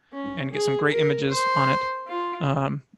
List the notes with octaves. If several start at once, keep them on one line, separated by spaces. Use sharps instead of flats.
C#4
G#4
A#4
C5
F4